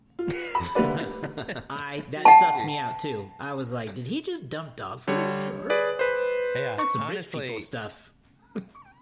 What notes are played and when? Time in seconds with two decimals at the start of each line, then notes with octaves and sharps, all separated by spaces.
0.19 F4
0.55 B5
0.75 D3 G3 A3 A#3 B4 D5
2.25 F#5 A5
5.07 D3 G3 C#5
5.70 G#4 B4 D5
5.99 B4 C5
6.79 C#6